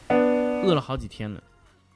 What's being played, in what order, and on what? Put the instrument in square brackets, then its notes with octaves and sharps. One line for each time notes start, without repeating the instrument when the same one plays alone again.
[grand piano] B3 D4